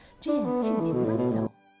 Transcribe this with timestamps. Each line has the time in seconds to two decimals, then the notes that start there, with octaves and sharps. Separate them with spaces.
0.28 D4
0.46 B3
0.62 A3
0.80 E3
0.93 B2
1.05 A2
1.18 B2
1.31 A2